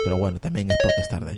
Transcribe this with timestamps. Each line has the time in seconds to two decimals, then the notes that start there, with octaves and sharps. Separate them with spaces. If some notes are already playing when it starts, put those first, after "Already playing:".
Already playing: A4
0.70 D#5
0.80 C#5
0.90 D#5